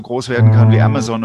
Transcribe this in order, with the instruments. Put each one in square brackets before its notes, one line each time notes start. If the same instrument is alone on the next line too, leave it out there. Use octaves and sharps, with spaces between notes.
[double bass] A2